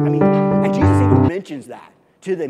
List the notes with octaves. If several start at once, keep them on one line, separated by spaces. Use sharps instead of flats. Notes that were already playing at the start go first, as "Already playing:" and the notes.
Already playing: D3
G3
G3
G2
C3